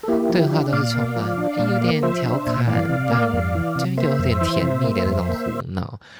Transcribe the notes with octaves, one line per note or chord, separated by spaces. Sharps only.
A4
A#3 E4 G4
F3
D4
A#2 D5 F5
A#3
F3
D4
A#2
A#3
F3 C5 E5
D4
A#2
E3 D5 F5
C3
A#3
F2
E3
C3
A#3 C5 E5
F2
E3
C3
A#3
F2
A#3